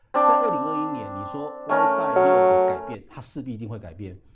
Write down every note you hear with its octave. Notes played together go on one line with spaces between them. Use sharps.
C4 D4 D6
A3 C#4 A#4
F#3